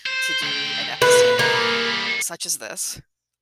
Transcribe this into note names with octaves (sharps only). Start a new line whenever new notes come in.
C5
D2 G5
C2 A#2 B4
G3 A#3 G#4